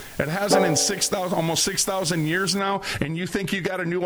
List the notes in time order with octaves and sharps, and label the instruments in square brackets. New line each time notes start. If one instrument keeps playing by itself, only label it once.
[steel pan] C#4 A4 B4 D5 F#5 G5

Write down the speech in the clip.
It hasn't in 6,000, almost 6,000 years now, and you think you got a new